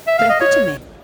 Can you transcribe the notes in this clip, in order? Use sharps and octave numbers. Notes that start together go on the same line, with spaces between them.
E5
F5
D#5
C#5